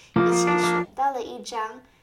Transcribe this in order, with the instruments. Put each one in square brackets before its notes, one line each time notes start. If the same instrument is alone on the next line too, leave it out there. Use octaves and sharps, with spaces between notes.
[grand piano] F3 [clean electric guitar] A#3
[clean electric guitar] A#3
D4
A#3